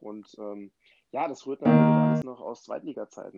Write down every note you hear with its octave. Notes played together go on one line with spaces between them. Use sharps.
D#3 A#3